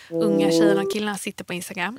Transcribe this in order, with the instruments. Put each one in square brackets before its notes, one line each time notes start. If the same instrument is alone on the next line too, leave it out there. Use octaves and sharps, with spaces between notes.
[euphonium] E3
[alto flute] D4
E4
G4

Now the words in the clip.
unga tjejerna och killarna sitter på Instagram.